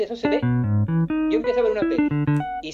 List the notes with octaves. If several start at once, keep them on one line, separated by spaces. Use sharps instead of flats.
D4
B2
G#2
E3
D#4
B4
E4
D4
D3
D3
F#5